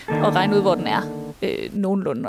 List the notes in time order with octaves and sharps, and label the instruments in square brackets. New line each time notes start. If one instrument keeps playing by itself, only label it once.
[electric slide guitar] D3 D#3 A#3 A4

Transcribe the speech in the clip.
og regne ud, hvor den er øh, nogenlunde.